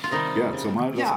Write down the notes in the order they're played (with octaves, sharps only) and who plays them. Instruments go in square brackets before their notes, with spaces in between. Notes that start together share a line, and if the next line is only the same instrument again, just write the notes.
[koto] F4
C3 D#3 G3 D#4
C#3 G3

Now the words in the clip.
Ja, zumal das ja.